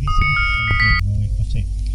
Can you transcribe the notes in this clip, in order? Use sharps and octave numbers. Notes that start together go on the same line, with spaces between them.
D#6
C#7
F6
C#7
B6
B6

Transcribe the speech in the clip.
dicen en inglés, no es José,